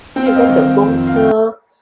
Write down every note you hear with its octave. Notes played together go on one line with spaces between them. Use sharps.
C4 G5
F5
D#5
F5
D#3
F2
F5
G5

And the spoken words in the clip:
所以你在等公车、